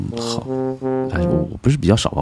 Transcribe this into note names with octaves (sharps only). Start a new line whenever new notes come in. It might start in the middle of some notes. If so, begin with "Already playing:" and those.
A#2
C3
C3
F3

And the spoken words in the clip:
好，哎，我我不是比较少吧？